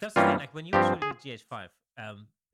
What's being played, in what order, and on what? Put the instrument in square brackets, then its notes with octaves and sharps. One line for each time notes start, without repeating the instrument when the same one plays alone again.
[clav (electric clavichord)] G2 E3 G3 A#3 C#4 F4
G2 F3 C4 G4
G#4